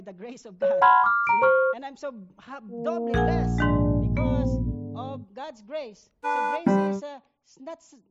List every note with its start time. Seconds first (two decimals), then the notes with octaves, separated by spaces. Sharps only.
0.62 C#5
0.81 F#5 A5 B5 C6 F6 G#6
1.04 D6 F6
1.27 A#5 D7
1.42 C5 C#6 F6
2.71 A#3
3.14 A#1 G#4 F#5 G#5
3.58 G#2 D#3 G#3 D4
4.17 B3 C4
4.66 D3
6.24 D4 B4
6.66 G3 C5 B5